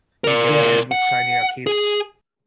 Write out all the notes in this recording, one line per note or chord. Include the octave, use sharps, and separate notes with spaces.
A#4 D5
F#5
G#4